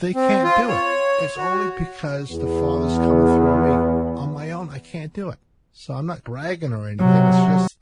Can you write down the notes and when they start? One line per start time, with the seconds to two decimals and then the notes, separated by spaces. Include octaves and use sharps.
0.15 C4
0.44 F4
0.68 C#5
1.37 F#4
2.31 E2 B3
6.99 C3 F#3